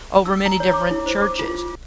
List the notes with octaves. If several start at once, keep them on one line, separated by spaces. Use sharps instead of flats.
E6
A#5
C#5
D6
E4
C5
D6
F4